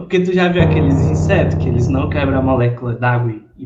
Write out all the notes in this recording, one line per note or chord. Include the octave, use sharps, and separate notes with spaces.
D#1 F#2 D#3